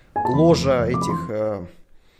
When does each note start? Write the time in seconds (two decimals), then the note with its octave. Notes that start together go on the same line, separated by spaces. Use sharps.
0.16 G#5
0.25 A5
0.33 E2 B5
0.48 F1
0.63 F1
0.78 F1
0.94 F2 D6
1.02 B5
1.09 E3 C6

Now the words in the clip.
ложа этих э,